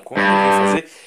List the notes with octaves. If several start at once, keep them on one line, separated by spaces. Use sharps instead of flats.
G2